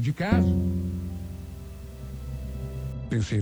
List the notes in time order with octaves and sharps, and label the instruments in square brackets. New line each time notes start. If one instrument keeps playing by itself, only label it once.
[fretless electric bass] F2 F#3